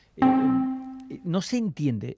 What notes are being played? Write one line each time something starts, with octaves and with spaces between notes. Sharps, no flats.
C4